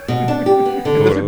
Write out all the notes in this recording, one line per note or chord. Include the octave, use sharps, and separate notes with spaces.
B2
D4
G4
B3
D3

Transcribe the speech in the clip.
entonces.